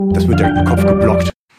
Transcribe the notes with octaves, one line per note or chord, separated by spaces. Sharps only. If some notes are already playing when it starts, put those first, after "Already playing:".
Already playing: G3
F2
D3 F5
G5
F2 G5
F5
G3 D5
F2